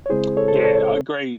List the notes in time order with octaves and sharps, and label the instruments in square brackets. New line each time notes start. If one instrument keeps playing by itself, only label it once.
[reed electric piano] C#5
C#3 G#3 C4 E4 G#4 C5
A4 C#5
A4
C5
A4 C#5